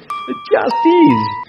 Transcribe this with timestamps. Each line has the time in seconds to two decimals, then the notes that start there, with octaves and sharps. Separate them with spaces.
0.10 D6
0.71 A#5
1.10 B5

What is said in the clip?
It just is.